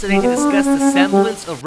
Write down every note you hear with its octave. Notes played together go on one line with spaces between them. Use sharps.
G3
B3
D4
C#4
C#4
C#4
C#4
G3